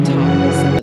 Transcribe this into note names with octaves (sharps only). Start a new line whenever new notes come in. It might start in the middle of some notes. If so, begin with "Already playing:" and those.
Already playing: F#2 C#3 E3
F#5